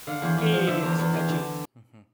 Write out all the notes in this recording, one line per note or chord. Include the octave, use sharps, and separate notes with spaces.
D3 F5
E2
E2
F3
D3 E5
E2
E2
E2
D3